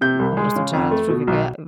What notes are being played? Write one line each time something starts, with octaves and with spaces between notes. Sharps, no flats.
C3 G6
C2
G#3
C#3
F2
A3
B2
B1